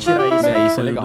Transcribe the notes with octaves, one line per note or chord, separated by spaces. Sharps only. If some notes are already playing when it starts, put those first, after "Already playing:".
F4
G4
E4
D4
E4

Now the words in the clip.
tirar isso, É, né, isso é legal.